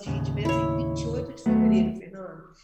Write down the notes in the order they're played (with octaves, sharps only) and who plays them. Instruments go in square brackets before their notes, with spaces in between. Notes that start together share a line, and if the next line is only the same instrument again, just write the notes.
[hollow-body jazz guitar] D#2 A2 C#3
[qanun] E4 C#5
[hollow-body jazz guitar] D#2 F#3 B3 [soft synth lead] A3